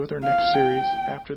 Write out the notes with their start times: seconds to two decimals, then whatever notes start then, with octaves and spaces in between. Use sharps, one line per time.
0.24 F5
0.53 G5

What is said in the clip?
with our next series after